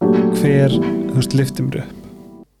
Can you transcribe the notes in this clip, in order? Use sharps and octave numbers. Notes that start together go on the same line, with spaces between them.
A#2 F#3 A3 D4 G4
E3 G3 B3 E4